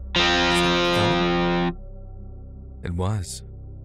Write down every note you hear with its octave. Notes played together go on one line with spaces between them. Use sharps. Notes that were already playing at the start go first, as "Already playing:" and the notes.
F3 C4